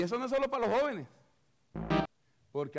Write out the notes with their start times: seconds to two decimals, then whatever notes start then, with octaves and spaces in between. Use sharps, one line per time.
1.74 A1
1.90 D#3 E3 G3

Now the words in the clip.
eso no es solo para los jóvenes, porque